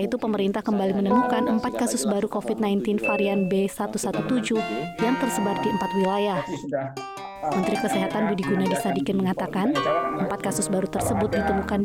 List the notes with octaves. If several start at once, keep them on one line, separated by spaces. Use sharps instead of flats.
B3 B4
C#5 E7
A2 D#3
A3 F4 F5
F3 G3 F4 A#5
G4
G3
F#4
E4
G5
E4
E3
C#3
A#4
F5
G4 B4 C#6
D#3
A1 F2
D#2 G3 G6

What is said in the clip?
itu, pemerintah kembali menemukan empat kasus baru COVID-19 varian B117 yang tersebar di empat wilayah. Menteri Kesehatan Budi Gunadi Sadikin mengatakan, empat kasus baru tersebut ditemukan